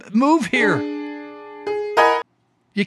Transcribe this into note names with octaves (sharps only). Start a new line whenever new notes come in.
D4 G#4
G#4
A#4 D#5 F#5 G#5 B5 G#6